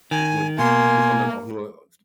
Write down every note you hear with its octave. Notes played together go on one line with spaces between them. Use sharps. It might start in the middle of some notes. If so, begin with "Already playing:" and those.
D#3 G#5
B2 A#3 G#5 C6